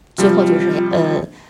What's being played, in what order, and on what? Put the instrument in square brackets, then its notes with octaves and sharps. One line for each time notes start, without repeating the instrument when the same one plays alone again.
[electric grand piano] C3 F3 G3 [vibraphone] F4